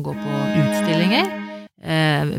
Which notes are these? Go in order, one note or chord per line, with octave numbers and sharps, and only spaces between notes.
G#3 D#4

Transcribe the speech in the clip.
å gå på utstillinger, eh,